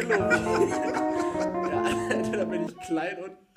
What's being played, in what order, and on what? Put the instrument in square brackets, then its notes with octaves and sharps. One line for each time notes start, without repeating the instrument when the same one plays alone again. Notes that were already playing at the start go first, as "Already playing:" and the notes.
Already playing: [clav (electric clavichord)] F3
F5
A2 D#5 F#5
F4 A4
C4
D#4 F#4
D#4 F#4
F4
F#3 D#4
F4
A2 F4
A3
D#4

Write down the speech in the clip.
Kilo ja, entweder bin ich klein und